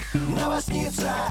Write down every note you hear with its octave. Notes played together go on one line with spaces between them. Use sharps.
D2 C#3 D4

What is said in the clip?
Новосница,